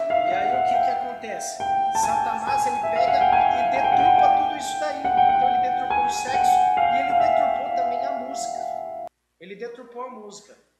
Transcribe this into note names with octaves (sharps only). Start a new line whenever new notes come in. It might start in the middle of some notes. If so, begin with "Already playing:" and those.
Already playing: E5
F5
F#5
F#5
G5
G5
A5
G#5
G#5
E5
F5
F#5
G5
G#5
G#5
G5
F#5
G5
G5
F#5
G5
F#5
G#5
G5
F#5
F5
F5
E5